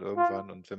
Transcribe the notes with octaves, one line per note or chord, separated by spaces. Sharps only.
F4